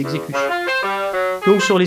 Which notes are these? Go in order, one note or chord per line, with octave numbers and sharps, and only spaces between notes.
E2
C#3
F4
C5
G3
F#3
G#4
C5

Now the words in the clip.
exécutions. Donc sur les